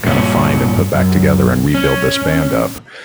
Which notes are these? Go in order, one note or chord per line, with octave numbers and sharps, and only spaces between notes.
G2 A#2 C#4
F#2
C#4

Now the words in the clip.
kind of find and put back together and rebuild this band up,